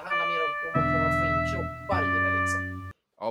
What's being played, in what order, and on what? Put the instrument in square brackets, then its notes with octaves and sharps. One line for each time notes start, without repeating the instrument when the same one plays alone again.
[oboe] D5
[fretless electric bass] E1 D3 B3 [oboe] E5
[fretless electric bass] F#2 [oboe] D5